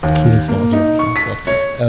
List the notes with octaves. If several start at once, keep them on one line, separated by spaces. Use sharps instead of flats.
D#2
A#3
D#4
C#6
B6
C#5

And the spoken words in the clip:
Schönes Wort. Wäre. Schönes Wort. Ja.